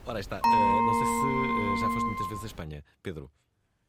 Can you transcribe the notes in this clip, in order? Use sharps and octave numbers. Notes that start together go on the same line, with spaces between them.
A#3 A#5 C6